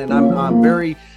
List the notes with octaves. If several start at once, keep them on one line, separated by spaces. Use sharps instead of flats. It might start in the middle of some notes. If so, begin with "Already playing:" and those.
Already playing: G#4
A#3 C#4 F4
F3
A#3 F4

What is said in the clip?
And I'm I'm very